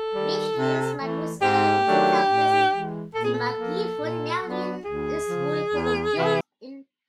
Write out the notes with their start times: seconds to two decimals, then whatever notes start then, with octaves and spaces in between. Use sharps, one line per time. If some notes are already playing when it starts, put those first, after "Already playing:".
Already playing: A4
0.14 D#3 G3
0.57 C3
1.00 E3 A3
1.42 G#2 G4
1.85 D#3 F#3 A3 D4
2.28 A2
2.71 E3 G#3
3.14 A#2 A4
3.23 G#4
3.33 A4
3.57 F3 A#3
3.99 A#2
4.43 F#3 B3 D4
4.85 D2 G#4
5.28 C#3 F3
5.71 E2
6.13 C3 E3